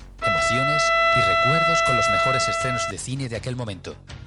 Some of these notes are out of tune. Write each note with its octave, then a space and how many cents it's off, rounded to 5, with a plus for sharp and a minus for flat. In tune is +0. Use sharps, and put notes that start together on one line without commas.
E5 +20